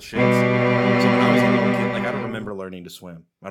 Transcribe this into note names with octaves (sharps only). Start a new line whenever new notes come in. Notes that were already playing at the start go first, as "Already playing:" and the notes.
B2 G3